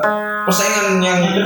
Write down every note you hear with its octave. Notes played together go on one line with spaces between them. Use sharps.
G#3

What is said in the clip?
persaingan yang